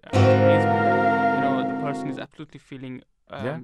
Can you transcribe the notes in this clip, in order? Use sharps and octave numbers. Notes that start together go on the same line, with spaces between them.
G#2 D3 E3 C4 F#4 A#4 F5